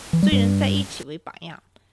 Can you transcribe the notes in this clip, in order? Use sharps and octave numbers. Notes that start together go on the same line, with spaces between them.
E3
G3
G2